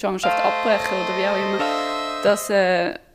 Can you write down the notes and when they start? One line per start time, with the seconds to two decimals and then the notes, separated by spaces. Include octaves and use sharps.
0.24 A3 C5 D#5 F5
1.59 D4 A4 E5 F5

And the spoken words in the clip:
Schwangerschaft abbrechen oder wie auch immer. Das äh,